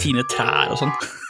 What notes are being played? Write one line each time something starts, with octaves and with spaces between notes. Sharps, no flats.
D6 G#6
F#4 A4 A#4 E5 F#5 G5
F#5 G#5 B5
A5 C6 D6 D#6 G#6 B6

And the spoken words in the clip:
fine trær og sånn.